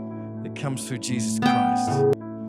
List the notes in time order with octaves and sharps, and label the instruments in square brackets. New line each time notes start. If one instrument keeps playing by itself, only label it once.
[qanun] B3 G5
[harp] A2 C#3